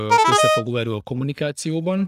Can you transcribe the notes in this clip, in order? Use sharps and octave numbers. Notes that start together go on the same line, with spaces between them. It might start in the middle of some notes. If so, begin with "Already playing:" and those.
A#4
A4
E4
G#4
D#5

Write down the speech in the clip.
összefogó erő a kommunikációban.